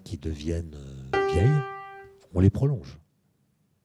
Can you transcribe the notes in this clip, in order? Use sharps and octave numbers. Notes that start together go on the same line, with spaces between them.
G4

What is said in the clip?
qui deviennent euh, vieilles, on les prolonge.